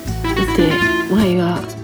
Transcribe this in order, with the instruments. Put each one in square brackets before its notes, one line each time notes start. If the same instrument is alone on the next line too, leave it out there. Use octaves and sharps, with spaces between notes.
[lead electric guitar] E4
F#4
E4
D4
F4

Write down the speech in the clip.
いて舞は